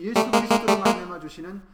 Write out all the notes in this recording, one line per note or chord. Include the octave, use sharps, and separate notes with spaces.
G3 A3
G#3 A#3
G#3 A#3
G3 A3
G#3 A#3